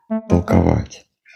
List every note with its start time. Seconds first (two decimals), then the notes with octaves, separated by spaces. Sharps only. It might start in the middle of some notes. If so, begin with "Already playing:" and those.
0.11 A3
0.29 G#3
0.49 A3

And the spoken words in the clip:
толковать.